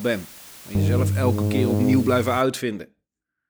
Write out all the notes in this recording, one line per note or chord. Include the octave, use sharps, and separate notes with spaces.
G2 D#3
G#2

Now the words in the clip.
bent, maar jezelf elke keer opnieuw blijven uitvinden.